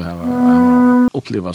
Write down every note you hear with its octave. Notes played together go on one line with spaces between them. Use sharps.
B3